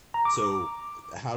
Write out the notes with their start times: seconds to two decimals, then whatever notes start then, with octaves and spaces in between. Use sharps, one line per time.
0.14 A#5
0.25 D6
0.36 D6